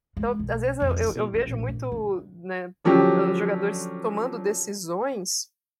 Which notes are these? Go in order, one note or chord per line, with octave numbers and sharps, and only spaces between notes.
G#3
B1
F2
E4
C2
A#1
A#2
D3
D3 F3 F#3 C#4 G4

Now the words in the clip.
Então, às vezes eu, eu, eu, vejo muito né, os jogadores tomando decisões,